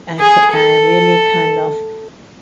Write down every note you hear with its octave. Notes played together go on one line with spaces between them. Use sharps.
G#4
A4